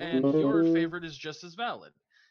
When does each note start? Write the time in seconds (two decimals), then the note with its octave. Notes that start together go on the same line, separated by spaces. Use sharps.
0.13 C3
0.23 C#3
0.33 D#3
0.43 C#3
0.53 E3